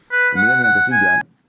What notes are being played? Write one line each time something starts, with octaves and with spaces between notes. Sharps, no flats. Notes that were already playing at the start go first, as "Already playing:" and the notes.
B4
F#5
F#5
G#5